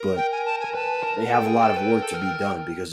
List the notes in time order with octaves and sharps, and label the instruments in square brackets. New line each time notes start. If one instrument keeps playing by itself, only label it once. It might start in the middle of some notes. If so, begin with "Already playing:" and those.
Already playing: [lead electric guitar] A#4
[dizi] G5
G#5
A5
[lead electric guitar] A#4 [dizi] G#5
[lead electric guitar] B4 [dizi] A5
[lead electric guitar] A#4
[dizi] F#5
[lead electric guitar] A4 [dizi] G5
[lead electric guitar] G#4
A4
B4
A#4
A4
A#4